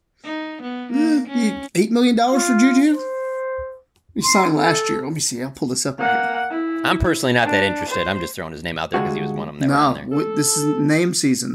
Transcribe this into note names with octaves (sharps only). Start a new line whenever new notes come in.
D#4
B3
A#3
C#4
F4
C5
C6
A4
A#3 F#5
E4
D4
C5
G2 D3 G#3 F4 F#4
A4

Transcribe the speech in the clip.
Eh, $8 million for Juju? He signed last year. Let me see. I'll pull this up right here. I'm personally not that interested. I'm just throwing his name out there because he was one of them that were on No, there. w- this is name season.